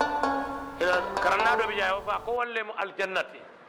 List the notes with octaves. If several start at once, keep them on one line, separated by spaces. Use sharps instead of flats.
D4
C#4
G3
G3
A3